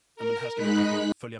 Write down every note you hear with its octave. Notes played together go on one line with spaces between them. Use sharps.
A#4
G#3 D#4 B5 F#6 B6